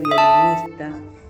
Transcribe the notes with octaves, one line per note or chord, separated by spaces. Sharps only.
D#6
E5
A5